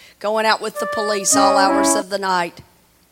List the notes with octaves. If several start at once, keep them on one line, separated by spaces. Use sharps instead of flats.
D5
C#4 D#5
C#4 E4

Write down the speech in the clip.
going out with the police all hours of the night,